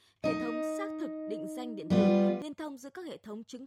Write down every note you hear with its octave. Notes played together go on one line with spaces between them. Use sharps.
D#4 D#5
G3 B3 F4